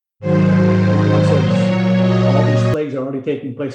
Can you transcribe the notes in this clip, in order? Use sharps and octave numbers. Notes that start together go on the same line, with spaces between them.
G#2 D#3 F#3 C5
A#2 F#3 C#5
D#5